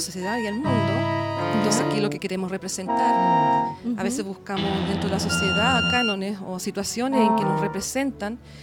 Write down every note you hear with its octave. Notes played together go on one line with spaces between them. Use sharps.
A#5
G#2 C#3 G3 E4 D#5 A#5 B5
D3 F3
A#3 C4 E4 G5 A#5
F2 E3
F6
A3 C4 A#5
D#3 A#4 B4 D5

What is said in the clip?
sociedad y al mundo. Entonces. ¿qué es lo que queremos representar? A veces buscamos dentro de la sociedad cánones o situaciones en que nos representan